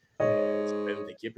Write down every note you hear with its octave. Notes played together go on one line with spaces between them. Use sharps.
G#2 C#5 D#5